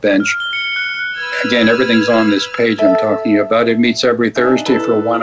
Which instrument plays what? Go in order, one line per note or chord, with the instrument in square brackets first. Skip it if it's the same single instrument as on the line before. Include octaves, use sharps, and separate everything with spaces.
[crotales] F6
G7
C#7
F#6
[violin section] B4 E6 F6 [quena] G#6
[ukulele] A4 E5
[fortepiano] D4 D#4 E5 [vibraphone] G#5
[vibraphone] E4 [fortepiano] A4 B4 A5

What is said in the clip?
Bench. Again, everything's on this page I'm talking about. It meets every Thursday for one